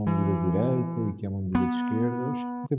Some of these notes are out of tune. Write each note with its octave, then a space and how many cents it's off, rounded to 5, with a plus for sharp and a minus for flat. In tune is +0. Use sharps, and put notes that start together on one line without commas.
E3 +35
B3 -15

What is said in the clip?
uma medida de direita e que é uma medida de esquerda, não tem